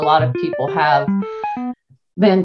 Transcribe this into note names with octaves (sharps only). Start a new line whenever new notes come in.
A4
B2
F4
D5
G4
D#5
G3
A4
G#5
B3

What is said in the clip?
lot of people have been